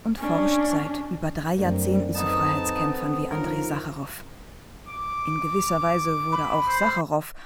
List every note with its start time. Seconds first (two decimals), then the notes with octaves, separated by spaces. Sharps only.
0.18 C#4 D4
1.57 F#2 G3 A3 C4 D4 A#4
2.15 B3 C4 D#4 A4 A5
3.31 F3 D#4 A#4 C#5 D#5
4.88 D6
6.32 B5
6.68 C5